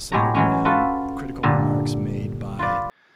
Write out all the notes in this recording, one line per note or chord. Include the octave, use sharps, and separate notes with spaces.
A2 F#3 G#3 G4 C#5 A#5
E3 F#3 G#3 C#4
F4 F#4 A4 B4 E5
G2 A#2 D3
F4 B4 D5